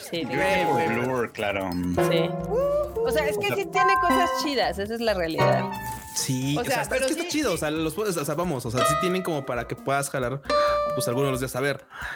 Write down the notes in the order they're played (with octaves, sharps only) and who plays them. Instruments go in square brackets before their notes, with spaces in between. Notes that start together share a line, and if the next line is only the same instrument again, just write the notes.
[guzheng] C#4
G#3 B3 D4 F#4 C5 F5
A#2 C#3 F5 F#5 G#5 A#5
G#2 B2 F3 A#3 D#4 F4
[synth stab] E3 F#3 F4
[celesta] F#5 C6 G6
[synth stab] C4 B5
C3 G3 F#4 D#5 A#5 C#7
A5
[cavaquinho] D#5 E5
D5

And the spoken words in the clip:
Sí, Yo dije por Blur, claro. sí. O sea, es que sí tiene cosas chidas, esa es la realidad. Sí, O o sea, está, es pero que está sí- chido. O sea, los puedes, o sea, vamos, o sea, sí tienen como para que puedas jalar, pues algunos de los días a ver.